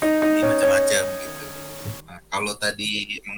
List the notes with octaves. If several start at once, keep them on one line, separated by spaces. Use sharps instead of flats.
D#4
D#4
C#4
C#4